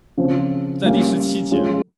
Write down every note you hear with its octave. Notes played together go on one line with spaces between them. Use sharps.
C#3 F3 C4
G3 A#3 C#4
F3 G#3 C#4 F4